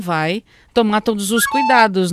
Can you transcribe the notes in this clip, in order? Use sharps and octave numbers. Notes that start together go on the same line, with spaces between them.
F6
G#6
C#6
A5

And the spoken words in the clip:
vai tomar todos os cuidados,